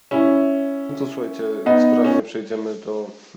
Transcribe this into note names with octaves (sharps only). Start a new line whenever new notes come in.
C#4 E4
B3 D#4
C#4